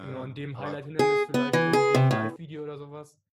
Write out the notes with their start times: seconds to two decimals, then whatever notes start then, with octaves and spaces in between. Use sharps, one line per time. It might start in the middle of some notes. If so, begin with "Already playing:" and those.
0.99 G#4
1.34 B3
1.53 E3
1.73 G#4
1.95 C3
2.11 A2